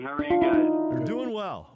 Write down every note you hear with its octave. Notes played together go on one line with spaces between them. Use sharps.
D4
F4
E4
D#4